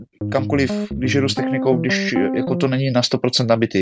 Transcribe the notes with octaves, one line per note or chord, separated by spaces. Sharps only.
G#2
G#2
F#2
G#3
C#2
G#2
C4
E3
G3
C4
F3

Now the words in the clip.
kamkoliv, když jedu s technikou, když jako to není na 100% nabitý.